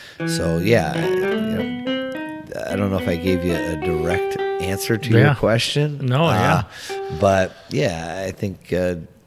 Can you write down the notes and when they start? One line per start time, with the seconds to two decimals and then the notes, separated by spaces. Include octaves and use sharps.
0.20 E3
0.95 E3
1.03 F#3
1.22 G3
1.31 A3
1.59 B3
1.87 C4
2.15 D#4
2.70 B3
2.99 B3
3.27 C4
3.49 E4
3.54 D#4
3.82 F#4
4.10 G4
4.39 G4
6.89 G4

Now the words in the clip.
so, yeah, you know, I don't know if I gave you a direct answer to Yeah. your question. No, yeah. Uh, but yeah, I think uh,